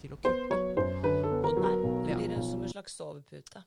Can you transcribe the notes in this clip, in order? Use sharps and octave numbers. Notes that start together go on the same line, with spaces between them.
B3 C5
F#3 C#5
F#2 C5
D3 B4
A4
B3
A#4
F#3
A#4
B1
F3
B1